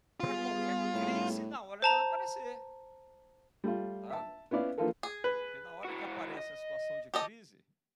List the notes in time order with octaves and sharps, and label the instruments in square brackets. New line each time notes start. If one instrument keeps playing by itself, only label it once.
[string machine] G3 B3 G#4 [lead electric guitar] F4
[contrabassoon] A2
[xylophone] C5 A5 A#5
[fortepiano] G3 A3 F4
E5 A5
B3 C#4 E4 D5 F5
E3 F3 A#3 F4 A4 A#4
[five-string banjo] G#4
[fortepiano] B4
[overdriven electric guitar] E3 F#4
D#5
[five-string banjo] G4 A4 D#5